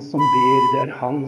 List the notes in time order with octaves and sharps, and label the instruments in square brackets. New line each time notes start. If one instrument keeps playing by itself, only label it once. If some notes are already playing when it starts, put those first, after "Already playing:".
[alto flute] B5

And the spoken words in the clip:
som ber. Det er han